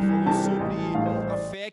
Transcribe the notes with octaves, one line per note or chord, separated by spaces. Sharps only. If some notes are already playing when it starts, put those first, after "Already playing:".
Already playing: C2
E3
C3 A5
G3
A1
E3
A2 F5
C5
A1
C5
D5